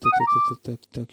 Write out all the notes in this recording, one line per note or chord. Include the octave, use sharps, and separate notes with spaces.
D#6
F#5
A#5
D6